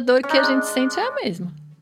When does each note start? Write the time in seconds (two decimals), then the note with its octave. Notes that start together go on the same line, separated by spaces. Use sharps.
0.23 C#4
0.30 D#4
0.37 D4
0.43 G#3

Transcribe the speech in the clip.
dor que a gente sente é a mesma,